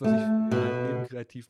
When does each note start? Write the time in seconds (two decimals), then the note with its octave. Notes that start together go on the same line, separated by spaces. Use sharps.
0.04 A3
0.51 B2